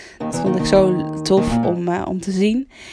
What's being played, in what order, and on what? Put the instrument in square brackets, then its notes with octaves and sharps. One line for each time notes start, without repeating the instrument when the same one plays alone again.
[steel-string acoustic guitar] D#2 D#3
E2 E3
D#2 D#3
D#2 D#3
D#2 D#3
A#2
G#2